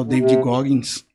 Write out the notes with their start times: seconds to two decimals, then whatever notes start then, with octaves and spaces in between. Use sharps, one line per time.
0.05 D3
0.11 D#4
0.17 C3